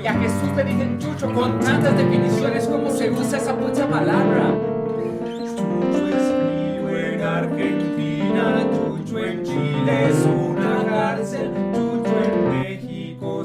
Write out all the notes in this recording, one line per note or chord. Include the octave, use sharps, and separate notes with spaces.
G2
A2
A#2
A2
A#2
D3
G3
F3
G3
A3
A#3
A#3
D4
C4
A#3
A3
A3
A#3
C4
D4
D#3
F3
G3
A3
A#3
A3
A#3
A3
A3
F3
A3
A#3
A#3
G3
F3
C4
D4
C4
C4
C4
A3
C4
A#3
D4
D4
G3
A3
A#3
C4
A#3
F3
F3
C3
D3
C3
D3
D#3
F3
G3
A3
G3
G3
F3
G3
A#3
G3
A3
G3
F3
C3